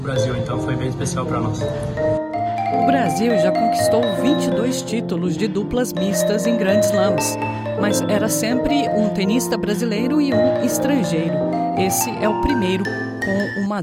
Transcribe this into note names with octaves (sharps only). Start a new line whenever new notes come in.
A3 C5
D#4 G4
F3
A#3 D#4
A3 D5
D#4 A#4 D#5
A2 F5
G5
F5
F3 A3 C4 G5
F5
F3 G5
D#5
C4 D#4
F5
A#2 D#5
D5
F3 C4 F4
D5
C3 C5
F3 A3
D#3
G3 D4 F4
F3 D5
D#5
D5
C4 F4 A#4
D5
A2 D#5
D#5
A3 D4 G4 C5
A5
A2 A5
D5
F3 C4 D#4 A4
C5
D#3 D5
D5
A3 D#4 A#4 D#5
F5
F3 D#5
A#3 F4 A#4
F3
A#3 D4 F4
A#2 D#5
D5
F3 A#3 D#4
C5
F3 D5
D#5
C4 D#4 G4
F5
A#2 G5
G5
A5
G3 A#3 F4
A#5
A2 G6
A3 C4 G4 A6
A#2 A#6
A6